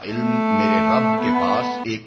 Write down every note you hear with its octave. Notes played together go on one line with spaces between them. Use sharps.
A3
B3